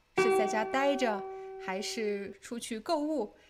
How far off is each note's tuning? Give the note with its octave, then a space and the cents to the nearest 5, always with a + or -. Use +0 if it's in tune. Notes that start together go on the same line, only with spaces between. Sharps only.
G4 -40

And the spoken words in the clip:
是在家待着，还是出去购物？